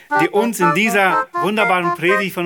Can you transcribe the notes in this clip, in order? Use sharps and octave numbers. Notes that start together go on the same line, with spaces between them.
D4 G4
G3
D4 A4 D5
A#3
D#4 A4 C5
F4
A#4 F5
F4
C5 D#5